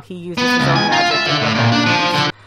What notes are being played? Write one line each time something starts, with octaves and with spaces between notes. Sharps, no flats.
B3
C#2
G#5
F4
E5
D3
A2
A#2
D4
F3
D3